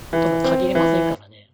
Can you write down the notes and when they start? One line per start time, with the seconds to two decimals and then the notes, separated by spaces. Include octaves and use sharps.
0.13 E3
0.44 C4
0.75 E3